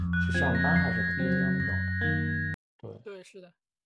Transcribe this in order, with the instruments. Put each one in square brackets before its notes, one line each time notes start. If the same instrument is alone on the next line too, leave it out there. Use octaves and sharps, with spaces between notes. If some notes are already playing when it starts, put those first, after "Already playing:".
Already playing: [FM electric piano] F2
[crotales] F#6
[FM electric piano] C#3 F3 C4 [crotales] G#6
[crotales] A#6
[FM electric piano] F2 [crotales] C7
[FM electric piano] C#3 F#3 C4
[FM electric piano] F#2 [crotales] A#6
[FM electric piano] D#3 A#3 [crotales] G#6